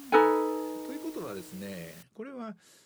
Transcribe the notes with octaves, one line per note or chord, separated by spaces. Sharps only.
D#4 A4 B4 G#5